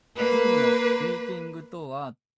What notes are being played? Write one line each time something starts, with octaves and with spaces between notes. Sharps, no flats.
A#3 B4